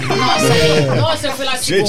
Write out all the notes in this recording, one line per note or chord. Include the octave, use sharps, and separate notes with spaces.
G4
C6
G5
D#5
A#4